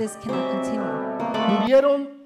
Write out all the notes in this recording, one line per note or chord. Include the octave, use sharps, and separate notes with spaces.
G4 D5 D#5
F#3 G3 C4 G#4 E5
B2 G3 A3
A#3 B3 G4
G#3 A3 A4 D5 B5
E5